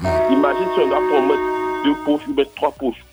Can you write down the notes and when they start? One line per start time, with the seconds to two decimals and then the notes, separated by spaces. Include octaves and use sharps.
0.04 D#4 F#4 E5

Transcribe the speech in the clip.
Imagine si on doit prendre deux poches ou bien trois poches.